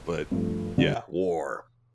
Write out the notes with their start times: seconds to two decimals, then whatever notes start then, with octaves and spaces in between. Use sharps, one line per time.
0.31 G2 F3 A3
0.78 D3 G3 D4 F4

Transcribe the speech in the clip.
But yeah, war.